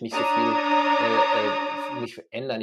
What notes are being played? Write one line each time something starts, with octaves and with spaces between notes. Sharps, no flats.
D4 C#5 A#5 D#6